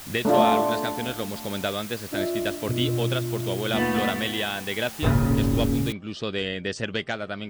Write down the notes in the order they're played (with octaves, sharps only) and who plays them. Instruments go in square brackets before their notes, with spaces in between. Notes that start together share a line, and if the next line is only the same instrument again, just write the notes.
[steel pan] A3 D4 F4
[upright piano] D4 D#5 E5 [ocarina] F4
[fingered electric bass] B2 [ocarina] F4
[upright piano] D#2 F7 F#7 [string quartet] A3 B3 [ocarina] F4
[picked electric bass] D#1 G#1 A#2 C#3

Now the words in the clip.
De hecho, algunas canciones, lo hemos comentado antes, están escritas por ti, otras por tu abuela Flor Amelia de Gracia, que estuvo a punto incluso de, de ser becada también